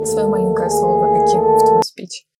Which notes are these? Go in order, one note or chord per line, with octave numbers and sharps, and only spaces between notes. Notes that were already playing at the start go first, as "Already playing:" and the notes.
Already playing: D#2 D#3 A3 A4
G#4
A4